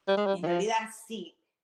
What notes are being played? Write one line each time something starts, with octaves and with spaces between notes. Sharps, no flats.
G3
G#3
G3
D#3
F3